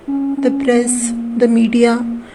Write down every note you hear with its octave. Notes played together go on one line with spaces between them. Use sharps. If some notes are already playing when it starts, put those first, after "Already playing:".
C#4
C#4
B3
A#3
A#3